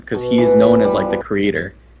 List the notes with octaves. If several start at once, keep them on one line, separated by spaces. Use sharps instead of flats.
B2
E3
B4
B4
G3
F3